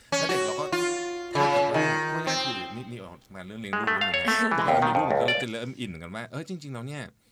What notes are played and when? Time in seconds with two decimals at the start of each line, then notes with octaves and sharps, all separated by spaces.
0.12 C#4
0.29 F#4
0.72 F4
1.35 C#3
1.74 D#3
2.27 C4
3.73 G#3
3.87 A3
4.01 F5
4.14 C#5
4.28 A3
4.51 E3
4.68 D#2
4.82 D#3
4.95 F2
5.11 C#2
5.28 D5